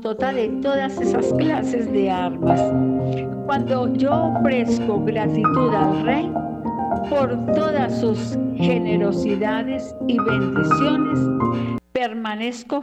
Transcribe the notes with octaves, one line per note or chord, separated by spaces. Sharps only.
G3 C5
C4
G3
F4
G3 G4
A#4
C5
C3 D#5
C4
C4
C4
C3 D#5
F5
D#5
C3
C3
G3
A#2
C4
A#2 F5
G5
A#2 F5
A#3
D#3
D#3
D#6
D#3 C6
A#5
D#3 G5
A#3 F5
A#3 F5
A#3 A#5
G5
G3 F5
A#2
G3 D#5
A#2
A#2
C4
F3
F3
C4 C5
C4 D#5
C4 D#5
C4
D#6
C3 F6
D#3 F6
D#6
C4
C3
A#2 C6